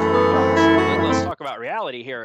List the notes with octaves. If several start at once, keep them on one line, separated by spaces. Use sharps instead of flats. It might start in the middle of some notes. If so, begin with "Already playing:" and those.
Already playing: F#2 E3 A3
B3
C4
E4
F#4
E4
C4